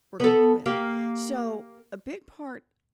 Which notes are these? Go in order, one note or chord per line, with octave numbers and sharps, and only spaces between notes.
B3 A4
A#3 G4